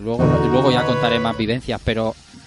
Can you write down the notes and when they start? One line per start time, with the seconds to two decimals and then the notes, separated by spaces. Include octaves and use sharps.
0.19 E2 A#2 D3 D#4 F#4
0.77 B4 C#5 B5